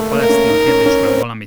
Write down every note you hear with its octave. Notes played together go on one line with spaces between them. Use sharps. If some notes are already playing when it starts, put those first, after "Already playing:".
Already playing: A3 A#3
A#3
A#4
C#4
D#4
C#4
C#4
C4